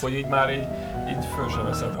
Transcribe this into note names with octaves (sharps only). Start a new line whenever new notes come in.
B2 E5
F5
E5
E2 E5
D#5
G3 E5
F5
B2 F#5
G5
E1 G#5
B5
D#2 C6
D#6
D#3
E6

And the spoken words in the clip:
Hogy így már így, így föl sem veszed a...